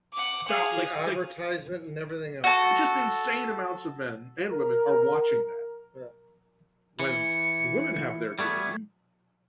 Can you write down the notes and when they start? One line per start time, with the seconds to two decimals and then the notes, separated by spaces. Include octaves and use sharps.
0.14 F#5 D6
0.48 G#4 F5
2.44 F#4 A4
4.50 A#4
7.00 E3 C#7
8.39 G3 A3 B3 G#6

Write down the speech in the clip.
like- like- advertisement and everything else. It's just insane amounts of men and women are watching that. Yeah. When the women have their game,